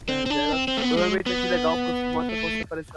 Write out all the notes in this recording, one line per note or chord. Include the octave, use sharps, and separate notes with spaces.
C4
C4
D4
C4
C4
A3
B3
G#3
B3
A3